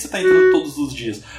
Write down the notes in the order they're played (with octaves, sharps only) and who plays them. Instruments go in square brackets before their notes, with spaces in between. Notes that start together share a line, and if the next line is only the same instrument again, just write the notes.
[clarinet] F#4